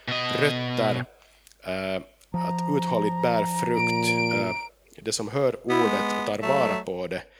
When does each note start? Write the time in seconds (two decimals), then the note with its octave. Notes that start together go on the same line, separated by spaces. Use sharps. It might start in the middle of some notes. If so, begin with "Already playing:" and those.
0.08 B2 D#5
2.34 F3 A#5
3.78 A#2 D7
5.69 B3 E4
5.84 G#3
6.42 F#3 A3